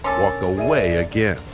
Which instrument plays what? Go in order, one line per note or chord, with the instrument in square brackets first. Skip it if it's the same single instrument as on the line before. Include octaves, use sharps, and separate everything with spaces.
[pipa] C#4 A4 [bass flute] A#4 [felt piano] C6 D6
[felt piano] G#4 E5 D#7 [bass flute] D5